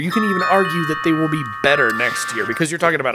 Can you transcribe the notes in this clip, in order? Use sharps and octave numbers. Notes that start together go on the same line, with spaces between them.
C#6 D#6 E6 A6 A#6
D#6 F#6 G6 A#6 D#7
F#7
D6 F6 A6 F7
G6